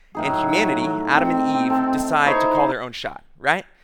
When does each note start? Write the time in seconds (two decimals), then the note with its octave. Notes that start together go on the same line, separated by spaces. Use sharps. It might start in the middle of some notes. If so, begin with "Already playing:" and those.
0.15 A2 F#3 D#4 G#4
1.09 C4
1.70 A4
2.26 D#4 E4 C5 C#5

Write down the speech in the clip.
and humanity, Adam and Eve, decide to call their own shot, right?